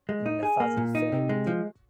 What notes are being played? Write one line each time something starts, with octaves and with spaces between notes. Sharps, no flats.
G#3
D#4
G#4
A#3
A#2
D#4
C3
G#3
F3